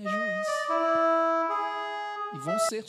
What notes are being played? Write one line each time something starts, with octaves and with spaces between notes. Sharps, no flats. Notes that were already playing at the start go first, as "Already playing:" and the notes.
D#5
D5
E4
G#4
E5